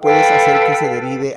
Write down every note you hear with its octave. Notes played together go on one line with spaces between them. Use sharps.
A4 B4 F5 G5